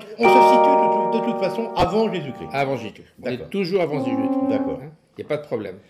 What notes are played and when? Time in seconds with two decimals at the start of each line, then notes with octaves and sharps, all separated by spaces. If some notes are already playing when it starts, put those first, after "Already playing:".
0.23 G3 A#3 F#4 D#5 G5 D7
3.92 C4 C#4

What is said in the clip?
on- on se situe de, de toute façon avant Jésus-Christ. avant Jésus. On est toujours avant Jésus-Christ. D'accord. Hein Il n'y a pas de problème.